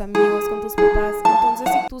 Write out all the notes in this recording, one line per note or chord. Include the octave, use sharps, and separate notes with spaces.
G#4
G#4
A5
F#5